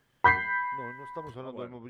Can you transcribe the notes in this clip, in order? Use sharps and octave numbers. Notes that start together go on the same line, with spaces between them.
B5 G6 B6 C7